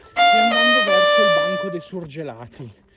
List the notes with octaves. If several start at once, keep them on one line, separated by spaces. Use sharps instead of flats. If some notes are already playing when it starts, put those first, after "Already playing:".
F5
D#5
D5